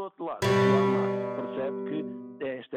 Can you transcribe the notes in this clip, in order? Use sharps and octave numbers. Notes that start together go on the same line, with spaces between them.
B2 G3